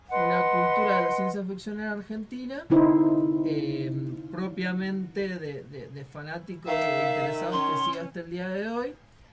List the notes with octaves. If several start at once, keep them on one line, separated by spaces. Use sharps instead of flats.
B4 D#5 F#5 C6
D3 C4 D#4 E4 C5
D#3 E5 F5
C#4 C6